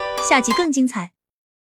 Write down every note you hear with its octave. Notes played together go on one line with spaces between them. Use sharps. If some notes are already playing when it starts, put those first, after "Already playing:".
Already playing: G4 B4 D5
D6
C6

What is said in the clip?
下集更精彩。